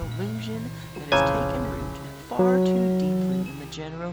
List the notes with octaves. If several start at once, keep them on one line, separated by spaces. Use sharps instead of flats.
A#2
F1 A#1 C#3 E3 F3 C#5 G#5 A#5
F#3